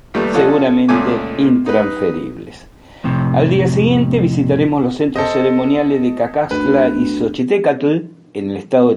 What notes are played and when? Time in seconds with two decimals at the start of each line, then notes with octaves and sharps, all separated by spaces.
0.14 D#2 G3 A3 B3
0.34 C#4 F4 A4 D5 D#5 F#5
0.88 C#2 A#2 A3 G#5 D6
1.66 D#4 B4
3.04 F2 A2 C3
5.16 A4 C5 D#5
6.51 D2 B4